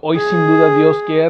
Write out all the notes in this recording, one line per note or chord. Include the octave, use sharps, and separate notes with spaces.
G#4